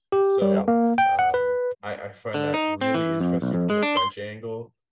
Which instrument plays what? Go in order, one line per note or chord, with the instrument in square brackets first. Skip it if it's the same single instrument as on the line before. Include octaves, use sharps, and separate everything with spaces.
[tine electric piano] G4
G3
A#3
G5
F#5
B4
[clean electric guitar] D3
D#4
C4
E3
F2
B1
F2
G#3
D4
C6